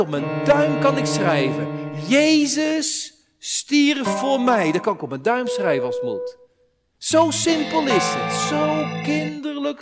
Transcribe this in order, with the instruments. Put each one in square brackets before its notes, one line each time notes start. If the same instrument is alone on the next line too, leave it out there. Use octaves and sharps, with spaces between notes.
[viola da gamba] D3 D#3
[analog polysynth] G3 G5 [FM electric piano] D#5 B5 C6
[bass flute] B4
[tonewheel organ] A2 G#3
[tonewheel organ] F3 A3 B4 [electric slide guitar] A4 C5 F5
[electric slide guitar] E3 A4 [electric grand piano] C#5 F#5 C6 [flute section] G5 A5 D6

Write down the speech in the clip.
op mijn duim kan ik schrijven. Jezus stierf voor mij. Dat kan ik op mijn duim schrijven als het moet. Zo simpel is het. Zo kinderlijk